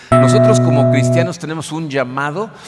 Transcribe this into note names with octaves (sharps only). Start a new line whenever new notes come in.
B2 E5